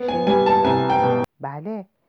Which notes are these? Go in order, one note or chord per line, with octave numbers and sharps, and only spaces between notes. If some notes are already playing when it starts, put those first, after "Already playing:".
Already playing: B3
G#5
G3 G#5
A5
C2 G#5
G5
B2